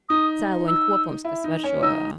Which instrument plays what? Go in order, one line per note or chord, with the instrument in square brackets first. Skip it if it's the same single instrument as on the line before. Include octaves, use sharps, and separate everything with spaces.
[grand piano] D#4 [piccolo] D#6
[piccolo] E6
[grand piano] E4
D#4
C#4
[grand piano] D#4 [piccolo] E6